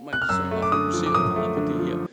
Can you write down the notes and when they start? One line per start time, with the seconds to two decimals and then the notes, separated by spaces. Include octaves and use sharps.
0.13 F#6
0.22 F6
0.29 F#2 E6
0.51 A3
0.62 D6
0.72 D3 D#6
0.93 F3
1.06 D6
1.14 F#2 D#6
1.36 A3
1.57 D3
1.79 F3